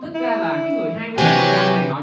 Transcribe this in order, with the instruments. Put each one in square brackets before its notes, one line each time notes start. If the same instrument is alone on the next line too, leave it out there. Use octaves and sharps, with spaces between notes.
[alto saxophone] E4
[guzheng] C3 E3 [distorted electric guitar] F#3 [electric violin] G4 [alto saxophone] G#5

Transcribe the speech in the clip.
tích ra là cái người 21% này họ